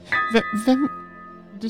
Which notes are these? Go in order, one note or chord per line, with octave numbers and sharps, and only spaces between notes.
D#6 G#6 A6 B6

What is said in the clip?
vem, vem, Du